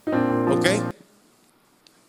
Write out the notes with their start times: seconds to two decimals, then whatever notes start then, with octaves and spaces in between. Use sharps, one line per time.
0.07 D#4
0.12 A#2 C4 D4
0.29 A#2
0.47 F3
0.64 A#2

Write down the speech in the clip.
¿Ok?